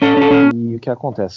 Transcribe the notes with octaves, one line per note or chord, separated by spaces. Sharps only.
C#4 A4
C#4 A4
C#4